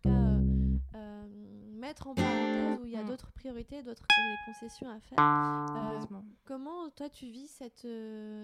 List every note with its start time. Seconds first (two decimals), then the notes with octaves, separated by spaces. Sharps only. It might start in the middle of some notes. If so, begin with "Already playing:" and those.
0.05 C2
2.17 A3 C4 D4 G4
4.10 G#5
5.18 D3